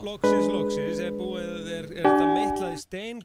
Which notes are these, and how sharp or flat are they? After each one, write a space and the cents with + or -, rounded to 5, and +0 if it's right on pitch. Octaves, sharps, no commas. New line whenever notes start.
G#3 +0 D4 +0 B4 +0
D4 +0 G4 -35 G#5 +20